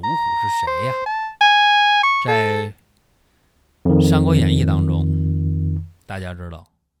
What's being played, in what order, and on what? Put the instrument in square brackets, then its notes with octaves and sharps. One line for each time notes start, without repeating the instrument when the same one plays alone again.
[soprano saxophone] A#5
C5
A5
G#5
C#6
A4
[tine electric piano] F2 D#3